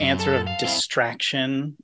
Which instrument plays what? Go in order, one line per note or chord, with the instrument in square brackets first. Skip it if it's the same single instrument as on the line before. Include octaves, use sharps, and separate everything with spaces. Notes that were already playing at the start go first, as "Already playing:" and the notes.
[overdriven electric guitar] F#2
[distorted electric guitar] A4
F5
[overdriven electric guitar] C4 E4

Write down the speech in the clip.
answer of distraction,